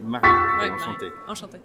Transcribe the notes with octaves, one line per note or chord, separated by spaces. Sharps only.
C#6 E6 A6 B6